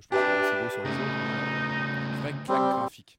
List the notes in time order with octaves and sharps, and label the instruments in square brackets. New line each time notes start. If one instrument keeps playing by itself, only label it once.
[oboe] D4 [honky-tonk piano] G4 B4 E5
[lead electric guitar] C#3 A3 [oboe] D#4
[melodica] G3 C4